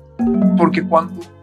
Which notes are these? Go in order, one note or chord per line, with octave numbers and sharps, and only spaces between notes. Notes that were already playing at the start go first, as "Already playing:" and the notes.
A#3
G4
G3
F#3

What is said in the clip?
porque cuando